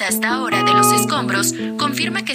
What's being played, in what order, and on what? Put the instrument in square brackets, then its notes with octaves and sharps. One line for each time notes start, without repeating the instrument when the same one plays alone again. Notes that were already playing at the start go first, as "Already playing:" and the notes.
[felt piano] A3
E4
[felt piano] B2 [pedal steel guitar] G#4
[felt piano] B2
A3
B2
E4
A3
B2
A3